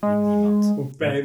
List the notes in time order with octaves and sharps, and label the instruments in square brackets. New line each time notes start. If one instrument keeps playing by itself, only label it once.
[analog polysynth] G#3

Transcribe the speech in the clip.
eh niemand. Wobei, ja.